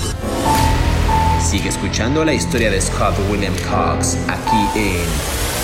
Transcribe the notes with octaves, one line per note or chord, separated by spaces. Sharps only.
B2 G#3 C#4 E4
A#5
A5
A#5
A5
C2 B2 G#3 C4
A5
A#5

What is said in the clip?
Sigue escuchando la historia de Scott William Cox aquí en